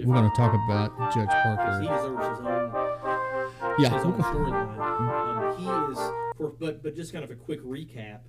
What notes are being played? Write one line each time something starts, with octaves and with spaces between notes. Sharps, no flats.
G3 A#3 D#4 G4 A#5
A3 D4 F4
A3 C4 D#4 G4
G3 D4 G4 A5
A#3 D#4 G4 G5
A#3 F4 F5
A#3 D4 G4 D5
A3 D#4 G4 A#4
C4 F4 D5
C4 D#4 G4 D5
C4 D#4 G4 C5
C4 G4
C4 F4 A#4
A3 C4 G4 A#4
A#3 F4
G3 D4 G4
G3 D4 F4 A4
G3 D4 F4
A3 D#4 G4
C4 G4 A4
A3 D4 G4 A#4